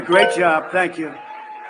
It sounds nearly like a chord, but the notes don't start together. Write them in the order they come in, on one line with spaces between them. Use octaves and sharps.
A#5 C5 F5 A#4